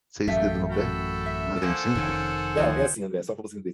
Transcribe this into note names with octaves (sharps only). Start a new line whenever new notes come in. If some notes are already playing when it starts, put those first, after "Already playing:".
A1 F#2 A3 A4 E5 F5 G5
F#4 A4 G5 B5
E5
F3 A#3 D4 C5 F#5 G#5
F1 A#2 D#3 C#4
D2 D#3 F3 D#4 C#5 D#5